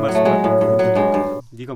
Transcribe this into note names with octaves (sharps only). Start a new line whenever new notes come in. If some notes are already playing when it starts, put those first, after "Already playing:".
Already playing: A2
F#3
A3
F#3 G#3
A2
A2
F#3
G2 G#3
G2